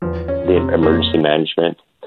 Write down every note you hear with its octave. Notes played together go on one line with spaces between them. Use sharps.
E2 F3
C#4
F2
C3
F2 A#3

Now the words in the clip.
the Emergency Management